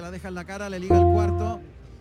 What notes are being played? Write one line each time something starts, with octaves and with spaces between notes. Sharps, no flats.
F2 F4